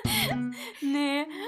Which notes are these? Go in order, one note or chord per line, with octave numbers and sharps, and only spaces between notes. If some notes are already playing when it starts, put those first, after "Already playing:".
A#2
A3
C#3
B3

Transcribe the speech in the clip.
nee,